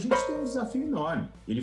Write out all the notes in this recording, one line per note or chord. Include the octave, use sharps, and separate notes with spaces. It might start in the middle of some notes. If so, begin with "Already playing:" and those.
A#4 C5 C#5 D#5 B5 C6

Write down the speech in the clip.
gente tem um desafio enorme. Ele